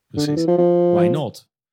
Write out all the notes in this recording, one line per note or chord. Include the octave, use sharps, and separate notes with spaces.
D3
D3
E3
F3
F3